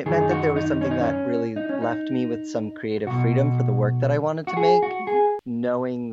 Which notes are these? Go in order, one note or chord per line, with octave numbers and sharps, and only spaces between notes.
F#2 D#3 G#4
D#4
F#4
D#4
C#4
D#4
C#4
D#4
C#4
D#4
B1 B2 F#4
F#4
G#4
F#4
G#4